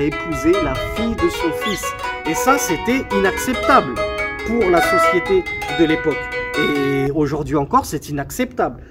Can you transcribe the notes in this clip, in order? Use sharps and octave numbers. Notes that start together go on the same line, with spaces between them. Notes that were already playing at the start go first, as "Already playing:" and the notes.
Already playing: G#4
E4
E4
E4 D#5
G#4 D#5
G#4 D#5
G#4 C#5
A#4
B3 B4
B3 C#5
B3 C#5
C#5
F#4 B4
B3 A#4
B4
F#4 A#4
B4
F#4 A#4
B3
C#4 B4
A#4
G#4 B4
G#4 D#5
E5
D#5
C#4
G#4 D#5
C#4
G#4
C#4
F#5
E4 E5
B3
G#4
G#4
G#5
B3 F#5
B3
B3
B3
F#4 F#5
F#4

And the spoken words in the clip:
épousé la fille de son fils. Et ça, c'était inacceptable pour la société de l'époque. Et aujourd'hui encore, c'est inacceptable.